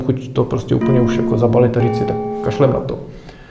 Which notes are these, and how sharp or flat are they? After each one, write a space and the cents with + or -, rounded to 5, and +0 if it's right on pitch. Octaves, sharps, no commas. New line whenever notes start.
A#3 -40 F4 +0
A3 +5 G#4 +0 G5 +0